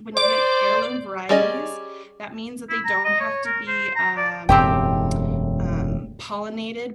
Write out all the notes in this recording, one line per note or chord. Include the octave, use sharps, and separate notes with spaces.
C5 D5
G3 C#4 G#4 D5 D#5
E4
A#5
D#5
C#5
A#4
C5
A#5
D5
E1 F#2 A2 C4 G4 G5